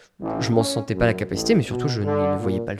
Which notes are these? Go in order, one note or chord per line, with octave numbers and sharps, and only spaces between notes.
A1
C#4
F#2
A1
B2
D3
A#2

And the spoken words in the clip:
je m'en sentais pas la capacité, mais surtout, je n'y voyais pas le.